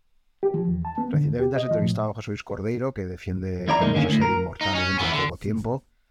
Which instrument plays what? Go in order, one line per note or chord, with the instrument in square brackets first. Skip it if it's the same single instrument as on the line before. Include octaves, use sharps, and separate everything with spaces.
[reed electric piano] G4
F3
E2
A5
B3
D3
D#2
G4
D#5
F3
A2
[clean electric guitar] F2 E4 D5 A#5
D2 A#2 G#3 D#4 A#4
D3 D#3 A#3 C4 C#4
D2 A2
A#4
[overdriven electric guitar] D#4
C#4
E3 B3
D3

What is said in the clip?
Recientemente has entrevistado a José Luis Cordeiro, que defiende que vamos a ser inmortales dentro de poco tiempo.